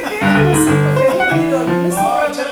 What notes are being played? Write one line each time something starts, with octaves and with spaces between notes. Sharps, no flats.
G2
D2
G#2
G1
C5
F#5
E3
F3
G5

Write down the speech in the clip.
queden en los hocico, qué aburrido. A mí me sobra hablar